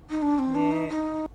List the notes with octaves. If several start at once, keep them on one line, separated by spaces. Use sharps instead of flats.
D#4
D4
C4
D4
D#4
D#4